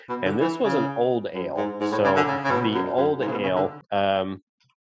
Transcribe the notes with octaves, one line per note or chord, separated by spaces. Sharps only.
B2
D3
E3
C#3
F#2
G#2
G#2
A2
C#3
D3
C#3
C#3
B2
F#2
F#2
G#2
C#3
B2
C#3
D3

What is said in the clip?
and this was an old ale. So Okay. the old ale um,